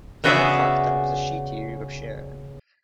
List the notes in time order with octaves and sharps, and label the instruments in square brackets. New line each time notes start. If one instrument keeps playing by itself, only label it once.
[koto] C#3 B3 F#4 G#4 D5 E5